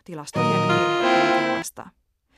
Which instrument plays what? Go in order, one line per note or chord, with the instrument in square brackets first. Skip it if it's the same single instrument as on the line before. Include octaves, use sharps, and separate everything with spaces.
[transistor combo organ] A#2 D#3 F#3 [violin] A#4 [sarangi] D#5
[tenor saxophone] F4
[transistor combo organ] A#3 C5 G5 [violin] C4 [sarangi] E4